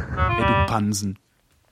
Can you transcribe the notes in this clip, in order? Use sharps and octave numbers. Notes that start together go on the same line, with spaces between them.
F#3
F4
G3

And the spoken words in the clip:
Ey, du Pansen.